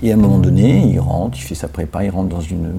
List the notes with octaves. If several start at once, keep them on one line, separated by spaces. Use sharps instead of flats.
E2 C3